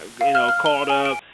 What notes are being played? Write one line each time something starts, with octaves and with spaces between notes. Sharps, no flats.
F5
F6
F6
G7
G#5
D7